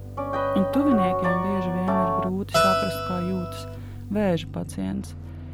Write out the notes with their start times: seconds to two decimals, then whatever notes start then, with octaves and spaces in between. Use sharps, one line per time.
0.17 C#4 D5
0.33 B4 D#5 G5
0.73 C#4
0.91 F#4
1.24 C#5 D5 A#5 C#6
1.88 A3 C#4 D6
2.55 B4 E5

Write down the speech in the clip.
Un tuviniekiem bieži vien ir grūti saprast, kā jūtas vēža pacients.